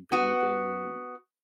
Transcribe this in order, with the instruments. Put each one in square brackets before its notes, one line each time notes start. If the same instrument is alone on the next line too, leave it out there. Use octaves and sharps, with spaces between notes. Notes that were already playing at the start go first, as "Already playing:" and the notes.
[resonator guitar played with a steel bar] B3 F#4